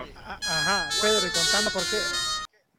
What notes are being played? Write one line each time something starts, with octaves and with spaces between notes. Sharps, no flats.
G#5
A4
F#4
F4
D#5